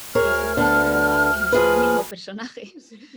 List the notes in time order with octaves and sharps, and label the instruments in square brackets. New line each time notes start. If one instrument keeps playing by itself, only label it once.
[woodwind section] D2 F6 [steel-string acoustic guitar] G#4 A#4 C#5
[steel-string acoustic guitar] D3 B3 A5
F3 G#4 B4